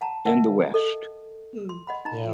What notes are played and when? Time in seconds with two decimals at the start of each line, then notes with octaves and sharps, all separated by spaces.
0.01 F#5 A5 A#5
0.25 A#4 D#5 E5 F#5 A5
0.74 A4 D#5
1.69 C6
1.87 D#5 F#5 B5
2.05 D#4 A#5